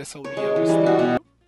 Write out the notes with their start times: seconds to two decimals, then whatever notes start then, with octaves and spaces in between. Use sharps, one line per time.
0.24 C#5
0.37 G#3
0.56 E3
0.69 G3
0.86 F#4
0.99 B2